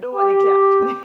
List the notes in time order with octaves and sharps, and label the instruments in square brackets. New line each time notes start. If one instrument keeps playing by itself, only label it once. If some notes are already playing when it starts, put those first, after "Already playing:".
[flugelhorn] G4